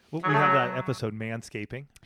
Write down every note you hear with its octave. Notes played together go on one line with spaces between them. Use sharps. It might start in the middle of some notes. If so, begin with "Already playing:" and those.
F#3
G#4
A3
F#3